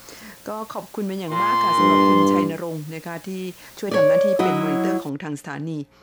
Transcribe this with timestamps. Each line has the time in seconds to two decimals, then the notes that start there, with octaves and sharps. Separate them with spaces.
1.31 A#2 C6
1.78 G2
3.91 C#5 D5
4.39 F#3 E4 F#4 D#5